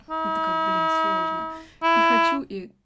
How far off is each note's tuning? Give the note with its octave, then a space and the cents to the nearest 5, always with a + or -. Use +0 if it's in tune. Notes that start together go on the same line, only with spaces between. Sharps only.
E4 -45
E4 +15